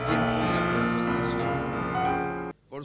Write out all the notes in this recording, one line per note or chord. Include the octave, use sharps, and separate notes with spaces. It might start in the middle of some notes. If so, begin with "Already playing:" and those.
Already playing: B1 E5
D#2
F3
A#2
C2
F#1 F5
F3
F#5
C#3 G5